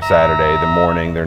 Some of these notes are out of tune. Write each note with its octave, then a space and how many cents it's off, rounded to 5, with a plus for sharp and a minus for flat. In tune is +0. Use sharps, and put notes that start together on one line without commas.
E5 -25 A#5 +0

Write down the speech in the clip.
Saturday, their morning, their